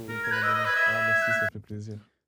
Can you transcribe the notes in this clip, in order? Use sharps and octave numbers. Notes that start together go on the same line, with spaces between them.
A#4
G#6
B4 F#6
D#5 E6
D#5
B4 G#6
E5
F#6
G#6